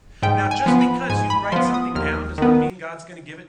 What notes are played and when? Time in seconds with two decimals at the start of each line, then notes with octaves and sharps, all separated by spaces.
0.23 G#2 G5
0.51 G#5
0.66 F3 B3
0.81 B5
1.09 G#2 G#5
1.30 B5
1.52 F3 B3 C6
1.74 D#6
1.95 D#2 F6
2.38 D#3 B3